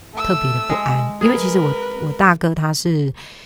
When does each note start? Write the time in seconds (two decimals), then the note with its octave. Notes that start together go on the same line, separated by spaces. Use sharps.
0.14 A3 E6
0.70 G#3
1.21 G#4 A#4 B4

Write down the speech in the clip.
特别的不安。因为其实我我大哥他是